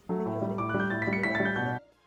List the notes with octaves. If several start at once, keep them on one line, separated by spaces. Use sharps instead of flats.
F#3 A3
A2
G3
A2 D6
G3 F#6
G6
A2 A6
B6
G3
C#7
A2 B6
G3 A6
G6
B2 G6